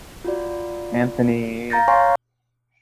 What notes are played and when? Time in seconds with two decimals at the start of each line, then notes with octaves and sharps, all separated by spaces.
0.24 F4 F#4 D5
1.70 F5 A#5 G6 A6 A#6
1.88 C#5 F5 G#5 C6 C#6